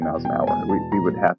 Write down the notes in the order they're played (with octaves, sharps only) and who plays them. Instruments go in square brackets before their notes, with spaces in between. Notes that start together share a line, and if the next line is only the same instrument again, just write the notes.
[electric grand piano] E2 [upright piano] G5
[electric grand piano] B2
[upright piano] G5
[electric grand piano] B3
[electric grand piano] G#3 [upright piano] G#5
[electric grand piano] E2
[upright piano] A5
[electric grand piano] B2
[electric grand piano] A2 [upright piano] A#5
[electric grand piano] F#3